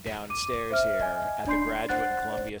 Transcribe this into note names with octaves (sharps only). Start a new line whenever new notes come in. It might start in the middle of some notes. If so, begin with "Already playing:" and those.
D6 D#7
C5 E5 F6
D#5 G#5
D4 D5 B5 C6 G6 C7
C5 F#5 F#6 A6
C5 D5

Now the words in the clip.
downstairs here at the Graduate in Columbia,